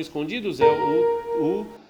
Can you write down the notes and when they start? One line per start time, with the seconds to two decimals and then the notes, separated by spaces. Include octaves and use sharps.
0.61 A#4